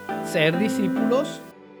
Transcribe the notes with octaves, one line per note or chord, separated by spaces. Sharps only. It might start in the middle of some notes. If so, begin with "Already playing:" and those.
E3 A3 D4 G4
A2 C4
E3 A3 D4 G4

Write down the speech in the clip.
ser discípulos